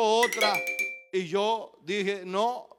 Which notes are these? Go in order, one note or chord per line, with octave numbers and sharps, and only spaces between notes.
B6
C7
C5 F5 C#7
D7
D7
D7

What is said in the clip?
otra. Y yo dije, no,